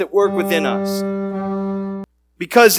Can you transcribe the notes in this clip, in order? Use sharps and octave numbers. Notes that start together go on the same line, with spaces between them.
G3
G3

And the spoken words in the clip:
at work within us. Because